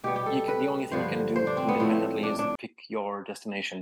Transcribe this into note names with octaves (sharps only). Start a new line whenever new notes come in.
B2 G3 B3 G4
G4
A4
B4
G2 D3 F3 B3 C5
C5
D4
C4
B3
A2 F3 A3 C4
D4
D4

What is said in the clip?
you can, the only thing you can do independently is pick your destination.